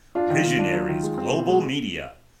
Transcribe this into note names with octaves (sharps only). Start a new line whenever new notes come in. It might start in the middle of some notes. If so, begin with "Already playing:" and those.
D4 F4
D#3
D#3
D4
F#3
D#3
G#3
C4
B2
G#3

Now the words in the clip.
Visionaries Global Media,